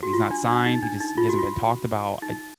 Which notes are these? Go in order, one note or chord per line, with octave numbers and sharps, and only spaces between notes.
F#4
F4
D4
D4
D#4
D4
D#4
F4
F#4
F4
D#4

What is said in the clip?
him. He's not signed. He just he hasn't been talked about. I